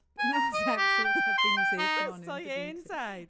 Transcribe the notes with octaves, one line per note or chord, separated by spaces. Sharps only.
G#5
A#5
D#5
G4
G5
C6
G5
D#4